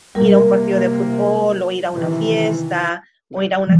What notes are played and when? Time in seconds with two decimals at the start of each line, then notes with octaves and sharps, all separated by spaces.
0.15 C3 G3 A#3 A#4
1.93 C3 D#3 E3